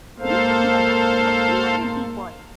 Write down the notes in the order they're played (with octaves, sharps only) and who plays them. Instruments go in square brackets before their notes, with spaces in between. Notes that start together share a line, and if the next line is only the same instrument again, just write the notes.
[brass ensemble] G#2 A#3 [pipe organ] A4 C5 F5